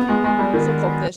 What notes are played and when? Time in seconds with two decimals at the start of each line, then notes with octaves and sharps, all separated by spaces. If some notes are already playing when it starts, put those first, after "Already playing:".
Already playing: B3
0.09 G#3
0.24 G#3
0.39 G3
0.54 D#3